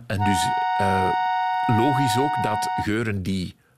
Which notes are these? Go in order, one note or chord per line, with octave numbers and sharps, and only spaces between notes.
F#5 A#5